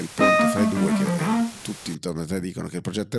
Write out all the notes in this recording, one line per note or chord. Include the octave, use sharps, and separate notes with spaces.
C4 D#5
A#3
A3
G3
A3
G3
F3
D#3
A3
A#3